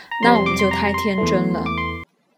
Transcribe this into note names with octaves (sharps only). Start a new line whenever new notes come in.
A#5
F2 C3 G3 C6
C6
D6
C6
A#5
C6
E2 E3 A3
D6
C6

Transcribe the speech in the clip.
那我们就太天真了。